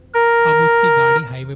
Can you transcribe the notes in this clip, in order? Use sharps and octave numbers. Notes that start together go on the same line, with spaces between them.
A#4